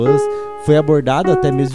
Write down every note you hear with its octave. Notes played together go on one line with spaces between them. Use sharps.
G#4
F#4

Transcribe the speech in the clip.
Us foi abordada até mesmo